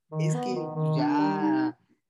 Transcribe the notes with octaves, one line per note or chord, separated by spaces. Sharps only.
D#3
B3
D#3
D#3
D4
G3
D#4